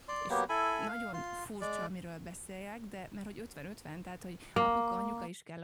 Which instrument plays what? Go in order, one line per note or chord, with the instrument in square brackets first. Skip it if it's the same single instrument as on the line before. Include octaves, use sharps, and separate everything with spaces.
[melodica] D5 C6
F#3 A#3 B3 G4
E4 A4 G#5 B5
F5
F4 C6
G#3 D5
[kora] A#3